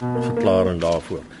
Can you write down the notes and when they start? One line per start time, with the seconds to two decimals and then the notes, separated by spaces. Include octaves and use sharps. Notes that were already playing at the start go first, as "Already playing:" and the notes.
Already playing: B2
0.15 A#3
0.37 A#3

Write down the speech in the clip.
verklaring daarvoor.